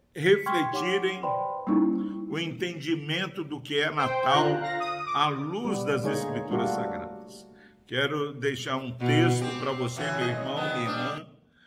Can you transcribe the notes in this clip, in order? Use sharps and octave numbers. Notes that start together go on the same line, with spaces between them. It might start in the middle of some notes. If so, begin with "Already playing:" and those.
B6 C#7
G5 C6 C#6 F6 G#6
D#4 G4 C#5 F#5 C6 D6
B4 C5 D5 G5 B5 C6
G3 A#3 C#4 D#4 E4
C5 G5
D3 F4 A#5 F#6
F5 A#6
D#6
D6
G3 B3
D3 G#3 A#3 D#4 G#4 C#5
G3 A3 A#3 D4 F4 F#4
B2
C4 G4
A2 E3 F#4
D#2 G#2 D#5
D#3 F3 B3
G3 D4